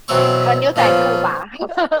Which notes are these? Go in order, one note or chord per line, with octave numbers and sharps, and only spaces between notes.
B2 E3 F#3 C4 C#6
A#2 F3 B3 C#4